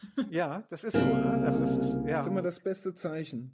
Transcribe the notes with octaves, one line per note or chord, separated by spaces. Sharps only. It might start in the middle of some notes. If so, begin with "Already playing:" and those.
C2 C#3 A#3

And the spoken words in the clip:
ja, das ist so, ne? Also das ist ja. Das ist immer das beste Zeichen.